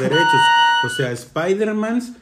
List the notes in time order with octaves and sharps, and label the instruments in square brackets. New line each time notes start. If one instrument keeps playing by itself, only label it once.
[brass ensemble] A#5 [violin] F#6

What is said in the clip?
derechos. O sea, Spider-Man